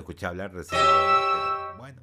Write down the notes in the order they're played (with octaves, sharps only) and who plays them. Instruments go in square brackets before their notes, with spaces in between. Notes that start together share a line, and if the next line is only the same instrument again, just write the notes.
[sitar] G4 C#5 D#5 [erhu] E6